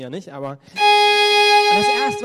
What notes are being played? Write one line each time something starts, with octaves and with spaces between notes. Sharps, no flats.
G#4 G#5